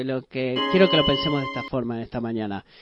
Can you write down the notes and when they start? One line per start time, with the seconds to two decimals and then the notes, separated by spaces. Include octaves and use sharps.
0.56 C#4 D#4 G#4 C6 F#7